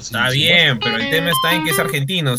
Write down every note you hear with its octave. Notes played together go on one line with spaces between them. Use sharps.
G#4
C#4
C6
D#4
G4